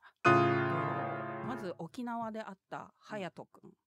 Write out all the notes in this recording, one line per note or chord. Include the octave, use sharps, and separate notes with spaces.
A2 C#3 F4 D#6 F#6 D#7